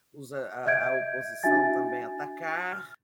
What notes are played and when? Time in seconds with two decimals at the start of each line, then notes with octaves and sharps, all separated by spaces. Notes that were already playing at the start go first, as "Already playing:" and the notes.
0.66 D#5 E5 G6 G#6 D7
1.43 D4 E4 F#4 E5 G#5 A6
2.72 F6